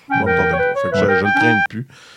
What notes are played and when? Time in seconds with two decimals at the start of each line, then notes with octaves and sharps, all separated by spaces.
0.10 C#4 G5
0.26 A#4 G5
0.53 C#5
0.59 B4
0.76 C#5
0.92 B4 E5
1.08 A#4 G5
1.24 G5
1.35 C#4
1.40 D#4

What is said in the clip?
Ça me tentait pas. Fait que Ouais. je, je le traîne plus.